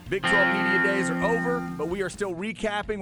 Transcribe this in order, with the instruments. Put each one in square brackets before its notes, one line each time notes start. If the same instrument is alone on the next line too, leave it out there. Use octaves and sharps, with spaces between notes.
[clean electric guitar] F3 C4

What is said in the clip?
Big 12 Media Days are over, but we are still recapping.